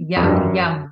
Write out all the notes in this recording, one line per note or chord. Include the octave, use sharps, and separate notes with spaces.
F2
G2
F#2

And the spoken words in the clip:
ים